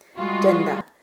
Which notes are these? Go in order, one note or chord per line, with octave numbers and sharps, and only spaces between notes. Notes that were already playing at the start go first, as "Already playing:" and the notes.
G3 G#3 F4 F#4